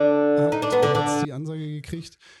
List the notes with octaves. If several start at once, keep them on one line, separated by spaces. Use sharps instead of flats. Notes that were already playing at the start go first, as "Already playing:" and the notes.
Already playing: D3 D4
D#4
D4
B3
D3 D4
D3 D4